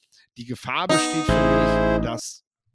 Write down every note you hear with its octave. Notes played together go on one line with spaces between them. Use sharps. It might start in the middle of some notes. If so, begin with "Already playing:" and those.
B3 D#4
A1 E4 G#4 C5